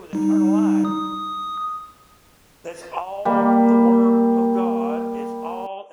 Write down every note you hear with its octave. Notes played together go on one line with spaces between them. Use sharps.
G3 D#4
D#6
G3 A#3